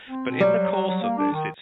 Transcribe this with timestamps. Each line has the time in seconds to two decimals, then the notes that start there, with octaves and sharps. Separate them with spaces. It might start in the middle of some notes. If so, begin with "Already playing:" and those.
0.09 C4
0.24 B2
0.40 F#3 G3
0.56 F#3
0.70 F#3
0.87 F#3
1.02 A#3
1.17 D4
1.33 D#3